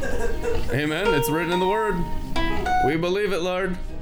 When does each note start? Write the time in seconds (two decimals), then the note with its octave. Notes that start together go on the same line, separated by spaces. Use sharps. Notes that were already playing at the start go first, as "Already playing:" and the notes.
1.05 A#4
1.52 A#5
2.36 E4
2.66 F#5